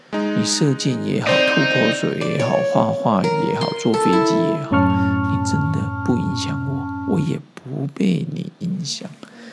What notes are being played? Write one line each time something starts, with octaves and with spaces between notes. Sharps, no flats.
G#3 D#4
C4 D#4 C5 D5
D5
C#5
A#4
C6
A4
E4
F#2 A2 C#4 A5 C#6 F6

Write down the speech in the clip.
你射箭也好，吐口水也好，画画也好，坐飞机也好，你真的不影响我，我也不被你影响。